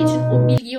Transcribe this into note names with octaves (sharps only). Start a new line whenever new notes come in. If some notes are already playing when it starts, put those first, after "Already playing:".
Already playing: B2 D#4
B2